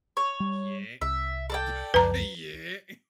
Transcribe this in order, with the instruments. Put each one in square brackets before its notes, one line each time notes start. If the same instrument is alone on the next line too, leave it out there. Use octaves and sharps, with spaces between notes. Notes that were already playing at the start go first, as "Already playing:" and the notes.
[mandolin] C#5
[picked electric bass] G3
[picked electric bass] C2 [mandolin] E5
[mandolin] A4 D5 G5
[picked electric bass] C#2 F#2 F3 [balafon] B4 A#5